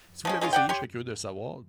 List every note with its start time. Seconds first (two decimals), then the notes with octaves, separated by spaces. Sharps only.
0.25 F3 G#3 C#4
0.41 G#3 A3 C#4 F4
0.53 D5 F#5 G5
0.69 G4 C#5 C6